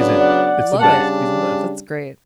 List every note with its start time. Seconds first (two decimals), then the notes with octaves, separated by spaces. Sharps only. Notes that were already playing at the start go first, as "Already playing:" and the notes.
Already playing: C#3 F#3 B3 D4
0.17 D5 F#5
0.80 C#3 G3 D4 F#5 A5